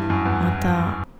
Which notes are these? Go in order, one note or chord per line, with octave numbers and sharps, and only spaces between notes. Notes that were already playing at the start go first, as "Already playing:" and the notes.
Already playing: G2 E3 G3
F#2
E2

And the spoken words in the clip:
また